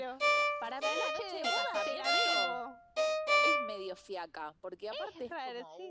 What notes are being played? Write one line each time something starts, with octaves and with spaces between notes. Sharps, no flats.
D5
D#5
F5
D#5
F5
D#5
D5